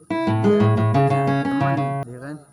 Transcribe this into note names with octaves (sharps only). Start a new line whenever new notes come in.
E4
A2
G#3
A2
A2
C#3
C#3
C#4
C#4
C#3
C#3